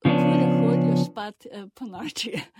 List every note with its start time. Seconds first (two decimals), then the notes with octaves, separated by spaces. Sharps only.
0.05 C#3 F3 B3 C#4 D4